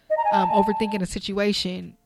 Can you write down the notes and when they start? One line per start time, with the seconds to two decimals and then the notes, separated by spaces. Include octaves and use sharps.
0.10 D#5
0.17 A#5
0.25 G#5
0.32 A5